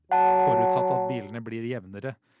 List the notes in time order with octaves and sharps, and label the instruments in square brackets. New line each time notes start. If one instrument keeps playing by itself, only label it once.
[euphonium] F#3 [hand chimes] F#5 A5